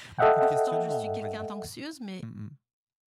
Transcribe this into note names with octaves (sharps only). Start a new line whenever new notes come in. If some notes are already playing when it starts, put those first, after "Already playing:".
A4 D#5 E5 F#5 G5